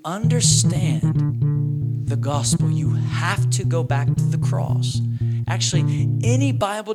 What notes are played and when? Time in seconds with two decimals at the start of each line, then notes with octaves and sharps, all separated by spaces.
0.24 A#2 D#3
0.44 D#3
0.51 A#2
0.64 D3 E3
0.75 A#2 D3
0.83 D#3
1.02 A#2 D#3
1.15 D3
1.29 A#2
1.42 D3
1.55 A#2
1.81 A#2
2.07 A#2
2.33 A#2
2.52 E3
2.59 A#2 D#3
2.85 A#2
3.12 A#2
3.38 B2
3.64 B2
3.90 B2
4.08 D3
4.16 B2 D#3
4.42 B2
4.69 B2
4.94 A#2
5.21 A#2
5.47 A#2
5.73 A#2 D3
5.99 A#2
6.26 A#2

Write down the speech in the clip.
understand the gospel, you have to go back to the cross. Actually, any Bible